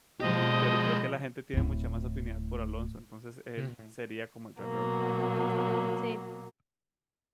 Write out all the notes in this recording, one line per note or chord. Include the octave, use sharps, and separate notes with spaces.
B2 F3 G#3 G4 D#5
D1 A2
B2 F#3 A#3